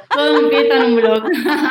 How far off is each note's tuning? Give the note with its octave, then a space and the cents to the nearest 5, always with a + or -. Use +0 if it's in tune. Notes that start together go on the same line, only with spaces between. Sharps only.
A#4 -15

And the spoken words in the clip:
Todo empieza en un blog.